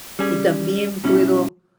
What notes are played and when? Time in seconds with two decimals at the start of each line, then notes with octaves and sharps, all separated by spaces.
0.19 G3 C#4 G#4
1.04 B2 G3 C#4 E4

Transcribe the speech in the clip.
y también puedo,